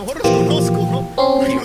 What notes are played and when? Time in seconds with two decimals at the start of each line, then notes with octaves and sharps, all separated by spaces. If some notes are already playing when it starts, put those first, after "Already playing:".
0.24 A#2 E3 F3 A#3 F4 G4
1.18 C4 C#4 C6